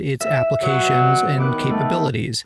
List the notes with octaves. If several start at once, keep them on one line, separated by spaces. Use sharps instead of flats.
E5
B2 F#3
D#3 B3 D6 F#6
A3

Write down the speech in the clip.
its applications and capabilities.